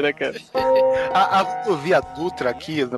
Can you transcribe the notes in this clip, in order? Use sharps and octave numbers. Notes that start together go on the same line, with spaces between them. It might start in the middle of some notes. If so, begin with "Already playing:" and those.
C4 A#4
F#5
F#5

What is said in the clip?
né, cara? A, a rodovia Dutra aqui,